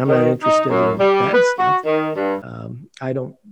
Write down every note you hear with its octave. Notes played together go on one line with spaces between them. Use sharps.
D#3
D#4
F#2
G3
B4
F#4
D#3
G2